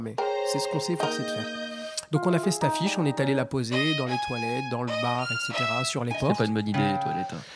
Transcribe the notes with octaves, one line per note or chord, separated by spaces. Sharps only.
G#4 A#4 C5 C#5 G5 A#5
A#3 D#4 A#4 D#5 G6
F4
E5
G#4
D#4
G3
C#4
D#5
G#5
D#5
F6
E5
D#5 G#5
C#3 G5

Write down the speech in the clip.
Mais c'est ce qu'on s'est forcé de faire. Donc on a fait cette affiche, on est allé la poser dans les toilettes, dans le bar, etc., sur les portes. pas une bonne idée, les toilettes. hein.